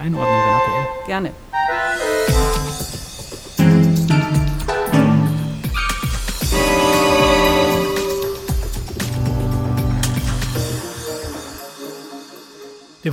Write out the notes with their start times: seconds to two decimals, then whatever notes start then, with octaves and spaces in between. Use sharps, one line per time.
0.18 C5 A5
1.53 G5 A#5
1.68 F4 B4 E5
2.00 D#4 A4 B4 C5 D#5 E5
2.30 D3 F3 C4
3.59 F#2 E3 G#3 C4
4.10 D3 D#4 E5 A5 F6 D7
4.68 G#4 B4 E5 F#5 G5 A5
4.92 A2 D#3 C#4 D4 D5 A5
5.74 D6 D#6 F6 G6 C#7
6.52 F2 D4 D#4 G4 C#5 B5 D#6
8.98 G2 B2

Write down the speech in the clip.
Einordnung, Renate L. Gerne. Wir